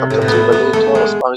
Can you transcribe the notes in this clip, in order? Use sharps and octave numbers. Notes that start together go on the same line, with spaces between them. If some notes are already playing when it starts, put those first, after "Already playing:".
Already playing: C3
A2
B2
A3 B3
B3
A3
G#3